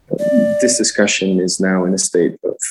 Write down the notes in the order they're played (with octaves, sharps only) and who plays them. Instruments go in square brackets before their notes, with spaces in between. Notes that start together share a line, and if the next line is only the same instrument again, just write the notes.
[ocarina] D5